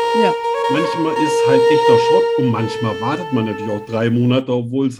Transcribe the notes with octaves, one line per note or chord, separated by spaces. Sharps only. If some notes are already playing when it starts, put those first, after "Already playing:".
Already playing: A#4
A#4
C#5
A#4
C#5
A#4
A#4
A4